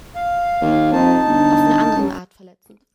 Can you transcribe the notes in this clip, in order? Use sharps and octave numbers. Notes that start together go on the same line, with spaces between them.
F5
D#2
F2 D#4 A5
G1
F#2